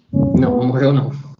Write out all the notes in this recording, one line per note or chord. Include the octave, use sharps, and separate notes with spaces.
C#4
B3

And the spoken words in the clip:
Não, não morreu, não.